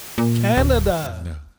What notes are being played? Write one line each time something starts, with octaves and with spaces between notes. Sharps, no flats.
A#2
D1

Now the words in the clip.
Canada,